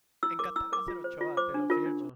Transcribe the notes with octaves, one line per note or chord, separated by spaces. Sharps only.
E4 E6
A#4 D6
E4 E6
A#4 D6
F4
C5
F4
C5 D6
D4
F4 A#4
D4